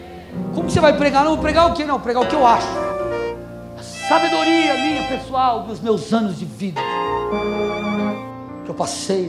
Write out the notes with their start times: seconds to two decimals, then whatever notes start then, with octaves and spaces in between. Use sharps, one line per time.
0.30 B2 D#3 E3 F#3 G3 B3
1.32 C2 F2 A#2 C4
2.21 F#3 A#3 C4 E4
2.74 D5
3.09 G2 A#4
3.97 E5 G5
6.76 F3 A#3 G#4 A#5
7.32 G#3 D6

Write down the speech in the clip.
Como você vai pregar? Não vou pregar o que? Não, pregar o que eu acho. A sabedoria minha, pessoal, dos meus anos de vida. Que eu passei.